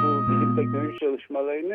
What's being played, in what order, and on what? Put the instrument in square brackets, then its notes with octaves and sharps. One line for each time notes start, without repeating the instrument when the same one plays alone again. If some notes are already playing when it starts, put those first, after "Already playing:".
Already playing: [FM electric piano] A#2 G#3 B3 F4 [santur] D#5
[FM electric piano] A#2 G#3 B3 F4
F4